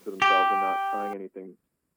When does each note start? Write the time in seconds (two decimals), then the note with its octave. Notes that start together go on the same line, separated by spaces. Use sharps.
0.22 G4